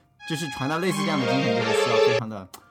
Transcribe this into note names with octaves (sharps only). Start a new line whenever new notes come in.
G#5
G3 C6 C#6
A#4 C5 D#5 F5
G#4 A4 C#5 A5 D6 E6